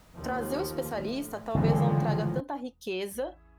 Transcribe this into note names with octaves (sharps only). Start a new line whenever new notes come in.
D#2 F3
A2
F#1 A2 D3 E3 F3 G#3